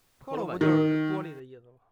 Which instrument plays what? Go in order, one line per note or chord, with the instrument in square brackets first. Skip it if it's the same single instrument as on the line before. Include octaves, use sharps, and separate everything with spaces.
[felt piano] D#3